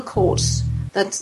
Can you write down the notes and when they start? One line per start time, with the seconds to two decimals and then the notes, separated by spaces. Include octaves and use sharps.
0.16 D2 A#2 D#3 D4